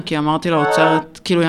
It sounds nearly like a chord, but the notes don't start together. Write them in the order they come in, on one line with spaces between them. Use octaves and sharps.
C#5 F#5 A4 D#4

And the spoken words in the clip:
כי אמרתי לאוצרת, כאילו היא